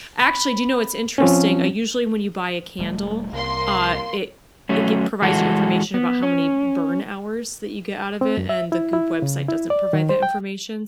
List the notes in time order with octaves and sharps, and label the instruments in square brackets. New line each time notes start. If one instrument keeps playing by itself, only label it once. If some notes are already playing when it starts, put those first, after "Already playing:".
[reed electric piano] B5
F3 C4 C#4
[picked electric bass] E1 G3 A3
[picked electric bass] C2 [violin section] A#3 C6
[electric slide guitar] F#3 A3 C#4
E3 G#3 F#4 A4
B3
C#4
[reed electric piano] C4
F#2
E5
E4
E4
C#3
E4
D5
D#3
C5
G5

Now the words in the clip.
Actually, do you know what's interesting? Uh, usually, when you buy a candle, uh, it it get, provides you information about how many burn hours that you get out of it, and the Goop website doesn't provide that information.